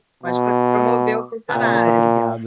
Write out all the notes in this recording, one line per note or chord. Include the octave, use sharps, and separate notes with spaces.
B2
A#2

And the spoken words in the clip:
Pode promover o Ah, muito funcionário. obrigado.